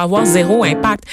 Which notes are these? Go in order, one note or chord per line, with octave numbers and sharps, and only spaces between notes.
D#3 F4
C4
C#3 A3